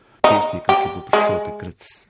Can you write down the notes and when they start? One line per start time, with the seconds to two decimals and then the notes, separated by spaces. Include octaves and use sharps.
0.24 D#4
0.69 G4
1.13 G#3